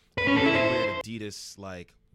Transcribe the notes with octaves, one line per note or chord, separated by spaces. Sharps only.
B4
C#4
A4
E4
C5